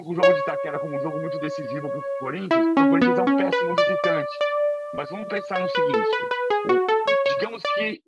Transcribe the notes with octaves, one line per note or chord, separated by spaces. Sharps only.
C#5
E4
C#4
B3
C#4
B4
D5
D5
D5
C#5
B4
A4
B4
B4
G#4
F#4
A4
C#5
C#5
D5